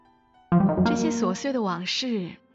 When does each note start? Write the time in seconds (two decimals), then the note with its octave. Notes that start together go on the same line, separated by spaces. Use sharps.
0.52 F3
0.60 G3
0.69 D#3
0.77 F#2
0.85 A#3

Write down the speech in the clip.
这些琐碎的往事，